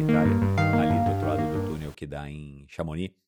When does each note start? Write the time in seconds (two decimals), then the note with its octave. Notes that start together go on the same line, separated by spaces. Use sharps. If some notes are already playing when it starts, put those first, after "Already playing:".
Already playing: D#3
0.09 A#3
0.25 G2
0.42 G2
0.58 D#3 F5
0.73 A#3
0.90 G2
1.06 G2
1.23 D#3
1.39 A#3
1.55 G2